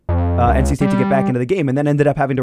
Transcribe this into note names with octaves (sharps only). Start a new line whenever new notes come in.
F2
C#2
G3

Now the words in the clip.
uh, NC State to get back into the game, and then ended up having to